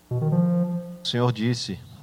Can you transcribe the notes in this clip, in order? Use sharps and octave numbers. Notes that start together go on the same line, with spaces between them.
B2
D#3
F3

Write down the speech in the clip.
O Senhor disse